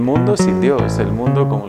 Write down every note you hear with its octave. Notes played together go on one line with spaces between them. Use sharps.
B2
F#3
A1
C#3